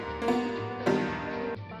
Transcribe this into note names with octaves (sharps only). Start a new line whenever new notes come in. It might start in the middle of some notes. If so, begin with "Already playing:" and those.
Already playing: G#2 G3 A#3
A#3
B3
G2 D#3 G3 B3